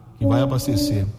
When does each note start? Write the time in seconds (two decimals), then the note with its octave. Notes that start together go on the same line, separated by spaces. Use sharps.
0.23 C#4
0.65 D4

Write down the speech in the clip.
que vai abastecer,